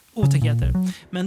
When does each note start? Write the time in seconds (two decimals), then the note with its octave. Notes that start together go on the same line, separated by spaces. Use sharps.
0.23 C#3
0.42 A#2
0.62 B1
0.75 F#3